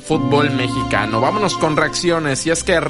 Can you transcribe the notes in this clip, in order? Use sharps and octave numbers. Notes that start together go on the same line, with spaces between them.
A#2 B3 C#4 F4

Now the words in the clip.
fútbol mexicano. Vámonos con reacciones y es que